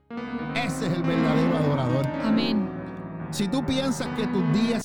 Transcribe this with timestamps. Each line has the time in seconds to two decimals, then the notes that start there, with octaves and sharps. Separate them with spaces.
0.10 A#3
0.17 C#2 B3
0.27 A#3
0.39 D#3 B3
0.49 C4
0.60 B1
0.82 E3
1.04 E2 C4
1.11 A3
1.18 A#3
1.25 E2
1.32 B3
1.47 G1 D4
1.61 D#4
1.68 D#3
1.89 C#2 D#4
2.05 D4
2.11 E3 C#4
2.19 C4
2.33 A1 F#3
2.55 E3
2.76 A1
2.98 E3
3.20 D#2
3.41 D#2
3.63 C2
3.84 C2
4.06 E2 B3
4.16 B3
4.27 E2
4.38 A3
4.49 B1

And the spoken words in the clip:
ese es el verdadero adorador. Amén. Si tú piensas que tus días